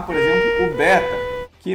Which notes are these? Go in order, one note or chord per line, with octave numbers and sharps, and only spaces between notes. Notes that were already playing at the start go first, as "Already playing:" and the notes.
A#4
B4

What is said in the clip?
por exemplo, o beta, que